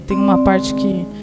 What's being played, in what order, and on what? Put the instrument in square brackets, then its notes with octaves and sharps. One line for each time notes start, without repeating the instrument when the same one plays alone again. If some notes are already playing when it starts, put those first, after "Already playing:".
[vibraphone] C4 D5